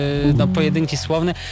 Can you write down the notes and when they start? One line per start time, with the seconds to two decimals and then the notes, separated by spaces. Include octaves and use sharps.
0.19 D3
0.24 D4
0.30 D3
0.35 A#2
0.40 F#3